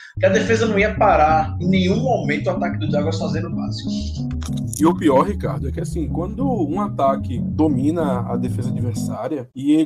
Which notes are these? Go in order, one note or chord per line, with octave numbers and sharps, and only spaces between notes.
G#2
F#3 C#4
G#2
F#3 C#4
C#2
B2 A3 C#4
C#2
B2 A3 C#4
F#2
D#3 G#3 C#4
F#2
D#3 G#3 C#4
B2
G#3 C#4
B2
G#3 C#4
G#2
F#3 A3
G#2
F#3 A3
A2
G#3 C#4
A2
G#3 C#4
D#2
C#3 G#3 B3
D#2
C#3 G#3 B3
A2
F#3 C#4
A2
F#3 C#4
D#2
C#3 E3
D#2
C#3 E3
C#2
C#3 F#3 C#4
C#2
C#3 F#3 C#4
B2
G#3 C#4
B2
G#3 C#4
F#2
C#3 F#3 A3
F#2
C#3 F#3 A3
A2
F#3 B3
A2
F#3 B3
G#2
D#3 G#3 B3
G#2
D#3 G#3 B3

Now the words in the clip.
que a defesa não ia parar em nenhum momento o ataque do Jaguars fazendo básico. E o pior, Ricardo, é que assim, quando um ataque domina a defesa adversária, e